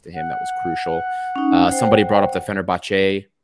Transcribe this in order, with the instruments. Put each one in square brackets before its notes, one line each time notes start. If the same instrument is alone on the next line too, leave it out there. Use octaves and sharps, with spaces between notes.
[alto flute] F#5
[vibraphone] C#4 D#4
C5 G5